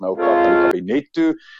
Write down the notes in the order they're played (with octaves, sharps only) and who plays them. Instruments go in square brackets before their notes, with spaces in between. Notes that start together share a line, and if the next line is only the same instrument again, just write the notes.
[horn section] G#3 C4 F4 A4 C#5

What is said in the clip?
nou op pad na die kabinet toe